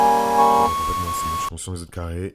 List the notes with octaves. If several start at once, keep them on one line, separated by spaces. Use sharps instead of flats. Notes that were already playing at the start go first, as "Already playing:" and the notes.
Already playing: G3 A#3 C#4 G#5
C#6
C#6